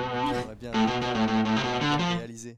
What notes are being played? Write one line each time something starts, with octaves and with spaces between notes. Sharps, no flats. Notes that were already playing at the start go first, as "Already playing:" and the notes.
Already playing: B2
A2
B2
B2
A2
A2
A2
C3
B2
D3
F3